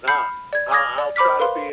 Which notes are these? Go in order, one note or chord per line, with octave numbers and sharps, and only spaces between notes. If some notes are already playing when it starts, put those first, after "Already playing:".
B5 F6 G6 C7 C#7
D5 G#6
G#5 D6 D#6 F6 G#6 A#6
D5
C5 B5 D6 F6 B6
A#4 B4 F5 C6